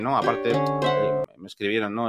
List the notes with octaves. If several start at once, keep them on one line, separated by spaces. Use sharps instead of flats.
D4 G4 C#5
D3 C#4
C5 E5 F#5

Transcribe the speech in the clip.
¿no? Aparte, eh, me escribieron, ¿no?